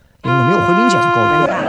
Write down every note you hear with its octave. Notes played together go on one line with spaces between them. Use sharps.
F4